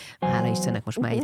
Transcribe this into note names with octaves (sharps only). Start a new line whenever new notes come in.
E2 F#3 C5 G#5